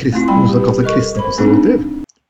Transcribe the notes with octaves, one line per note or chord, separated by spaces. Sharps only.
A3 C4 E4 F4
G3 G5 B5
G4 B4
A4 A#4 D#5 C#6
C5 B5
A3 C4 D4 D#4 G#4